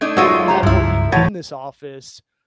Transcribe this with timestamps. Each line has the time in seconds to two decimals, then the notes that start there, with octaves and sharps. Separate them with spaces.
0.01 A3 D4 D#4 G#6
0.17 F#2 G#3 F4 F#5 C#6 E6
0.48 A3 G4 C5 A#5
0.63 C#2 G2 F3 E4
1.12 A2 E3 F#5 A5 G#6 A6